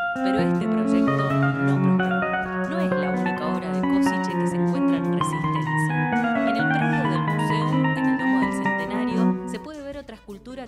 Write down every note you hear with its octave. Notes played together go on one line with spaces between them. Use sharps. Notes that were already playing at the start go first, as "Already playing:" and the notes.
Already playing: F5
C4
F3
A3
C#4
C#3 D#5
D#5
C#3 E5
F5
C#3
F#3
F#3 F#5
F5
F#3 D#5
F#5
F#3 C#5
F#3
F#3 C5
F#5
B3
A5
F#3 C6
F#3
C#4 B5
F#3 A#5
F3
F3
C#4
F3
D#3 C6
B5
D#3 C6
B5
D#3 A#5
B3 G#5
A#3 F#5
F5
C#4 E5
F5
D#3 F#5
G5
A#3 G#5
A5
D#3 B5
C6
G#3 B5
A#5
D#3 B5
C6
C4 B5
A#5
C4 A5
C4 A#5
G3 B5
G3 A#5
B3
F#3